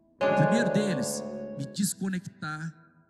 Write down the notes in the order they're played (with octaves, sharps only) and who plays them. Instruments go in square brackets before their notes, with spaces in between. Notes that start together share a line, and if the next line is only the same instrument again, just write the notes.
[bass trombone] D2 [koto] G#3 D4 [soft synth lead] C#5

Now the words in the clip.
O primeiro deles, me desconectar